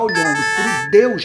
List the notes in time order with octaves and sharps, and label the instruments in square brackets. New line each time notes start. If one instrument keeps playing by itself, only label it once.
[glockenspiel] A6
[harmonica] A4 [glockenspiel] G#6
[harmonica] G#4
A4
[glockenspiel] A6
[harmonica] F#4
G4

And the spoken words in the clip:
olhando para o Deus